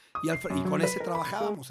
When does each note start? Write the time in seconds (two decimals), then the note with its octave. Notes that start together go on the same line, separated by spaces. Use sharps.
0.15 D#6
0.33 C7
0.50 F#2
0.65 F#3
0.83 B4
1.00 A#4
1.15 B5
1.40 G#3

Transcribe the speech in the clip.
Y, con ese trabajábamos.